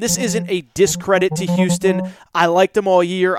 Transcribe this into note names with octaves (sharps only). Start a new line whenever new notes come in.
F3
F#3
F3
D#3
F3
F#3
D#3
F3
F3
F#3
F3
F#3